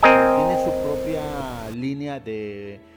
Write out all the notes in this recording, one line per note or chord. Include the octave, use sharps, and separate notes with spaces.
C4 A#4 D#5 G#5